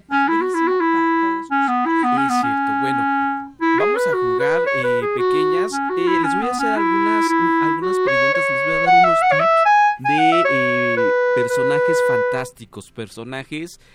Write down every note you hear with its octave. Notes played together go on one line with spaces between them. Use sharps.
C#4
E4
F#4
E4
F#4
E4
C#4
B3
E4
B3
C#4
B3
C#4
E4
G#4
B4
F#4
B4
C#5
B4
G#4
F#4
C#4
F#4
E4
C#4
B3
C#4
E4
E4
F#4
C#5
C#5
F#5
E5
F#5
C#5
E5
G#5
G#5
F#5
E5
C#5
B4
B4